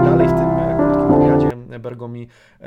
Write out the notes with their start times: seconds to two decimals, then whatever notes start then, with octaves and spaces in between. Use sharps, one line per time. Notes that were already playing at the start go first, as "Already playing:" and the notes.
Already playing: C2 C3 E3 F4
0.11 F4
0.20 E4
0.79 D4
1.09 F2 D3 F3